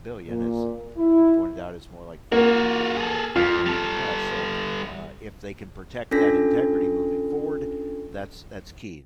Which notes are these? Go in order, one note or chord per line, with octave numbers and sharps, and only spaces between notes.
A#2
E4
A#3 F4 F#4
G#4 A4
F2 F4
G3 A4
C#4 D4 F4 A4 A#6 B6